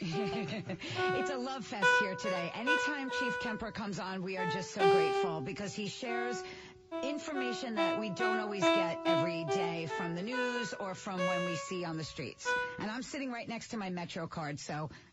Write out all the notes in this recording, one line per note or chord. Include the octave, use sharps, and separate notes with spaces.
G4
F#4
B4
C#5
B4
B4
A4
G4
F#4
E4
F#4
E4
F#4
E4
E4
G4
A4
B4
C#5
B4